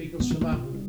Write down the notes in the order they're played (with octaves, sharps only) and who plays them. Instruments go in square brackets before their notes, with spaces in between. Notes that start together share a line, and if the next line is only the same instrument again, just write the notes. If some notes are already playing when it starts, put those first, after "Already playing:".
[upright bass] B3
D#4
A#3
F4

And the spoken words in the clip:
é que eles chamavam,